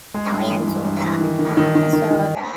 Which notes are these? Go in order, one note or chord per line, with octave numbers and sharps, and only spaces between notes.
G#3
G2
E3
G2
G2
E3
D#3
D#3
D#3
D#3
D#3
D#3